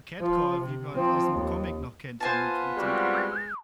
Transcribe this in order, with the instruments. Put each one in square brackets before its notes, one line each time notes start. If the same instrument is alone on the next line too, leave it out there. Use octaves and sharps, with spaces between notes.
[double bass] F3
C3
F3 C4
D#2
[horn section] B3 F4 [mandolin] C5 G#5 A5
[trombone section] G3 C4 F#4 [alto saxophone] G#3